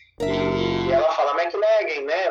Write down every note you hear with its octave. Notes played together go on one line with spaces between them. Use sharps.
F#1 D4 A#4 E5
F4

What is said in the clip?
E ela fala, McLaggen, né?